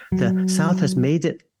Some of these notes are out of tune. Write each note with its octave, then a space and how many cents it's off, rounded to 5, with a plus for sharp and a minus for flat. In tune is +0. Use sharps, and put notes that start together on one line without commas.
F#3 +15